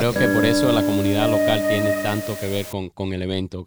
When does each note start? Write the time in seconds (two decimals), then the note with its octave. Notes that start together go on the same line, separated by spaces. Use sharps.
0.16 G2 B4 D5 G#6
1.18 D#5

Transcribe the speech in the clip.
creo que por eso la comunidad local tiene tanto que ver con, con el evento